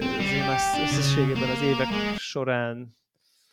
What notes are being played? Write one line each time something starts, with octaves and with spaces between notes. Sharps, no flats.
C4
G3
G4
D4
C#3
A#3
G#3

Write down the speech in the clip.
azért már összességében az évek során